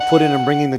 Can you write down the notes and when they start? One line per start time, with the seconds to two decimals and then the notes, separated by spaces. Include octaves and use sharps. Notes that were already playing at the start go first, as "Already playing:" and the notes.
Already playing: F#5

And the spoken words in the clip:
put in in bringing the